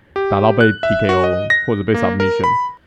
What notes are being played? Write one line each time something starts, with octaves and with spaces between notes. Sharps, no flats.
G4
F#6
E5
F#4
D#5
A#6
A#3
A#4
B5